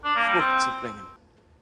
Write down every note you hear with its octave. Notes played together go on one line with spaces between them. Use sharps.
D4
A#3
G3
C4